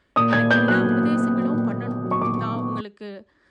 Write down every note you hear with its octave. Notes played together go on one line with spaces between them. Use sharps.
A#2 D#6
A#2 G#6
B3 G6
F#3 F#6
A#2
A#2
B3
F#3
A#2
A#2
B3
F#3
C#6
A#2 D6
A#2
B3